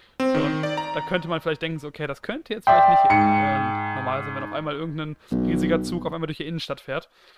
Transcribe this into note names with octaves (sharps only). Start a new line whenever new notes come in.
C4
D#3
D5
A#5
D5 E5 G5 C6
G#2 C#7
B1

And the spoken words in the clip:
So, und da könnte man vielleicht denken, so, okay, das könnte jetzt vielleicht nicht äh, normal sein, wenn auf einmal irgendein riesiger Zug auf einmal durch die Innenstadt fährt.